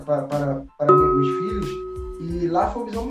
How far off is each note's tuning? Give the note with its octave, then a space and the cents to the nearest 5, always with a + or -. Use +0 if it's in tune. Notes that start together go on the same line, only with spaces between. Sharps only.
F#4 +0 D#6 +40